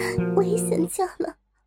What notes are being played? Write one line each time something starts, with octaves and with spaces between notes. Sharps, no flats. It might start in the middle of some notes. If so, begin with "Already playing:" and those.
Already playing: A#2 F#3 A#3
F3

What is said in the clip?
我也想叫了，